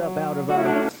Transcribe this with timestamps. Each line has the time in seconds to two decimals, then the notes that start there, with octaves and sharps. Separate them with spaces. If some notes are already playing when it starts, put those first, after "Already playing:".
Already playing: F#3
0.49 A3 F#4
0.57 E4
0.65 D4
0.74 C#4